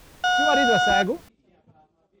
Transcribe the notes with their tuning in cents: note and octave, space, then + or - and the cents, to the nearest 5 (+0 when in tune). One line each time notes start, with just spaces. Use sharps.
F#5 -30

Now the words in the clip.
Se o marido é cego,